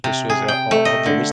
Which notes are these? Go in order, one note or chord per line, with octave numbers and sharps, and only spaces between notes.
C3
G#4
G5
A3
D#5
D3